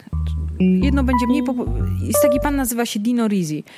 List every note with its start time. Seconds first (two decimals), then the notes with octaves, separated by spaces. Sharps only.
0.13 D#2
0.60 F#3
0.82 C#2
1.13 B5
1.30 B3
1.67 G#1
1.80 F#2
2.14 D5
2.36 G1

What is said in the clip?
jedno będzie mniej. Jest taki pan, nazywa się Dino Risi.